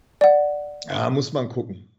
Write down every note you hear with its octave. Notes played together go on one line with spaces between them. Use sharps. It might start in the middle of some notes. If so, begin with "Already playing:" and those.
D5 F#5